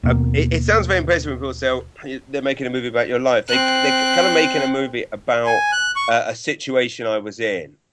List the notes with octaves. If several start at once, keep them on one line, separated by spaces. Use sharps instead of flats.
D#2 B2 A#3
C4 F#6
G#5
F#6
C#6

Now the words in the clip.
it, it sounds very impressive when people say oh, they're making a movie about your life. They, they're kind of making a movie about uh, a situation I was in.